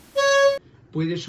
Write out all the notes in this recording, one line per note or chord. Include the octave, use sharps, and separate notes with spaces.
C#5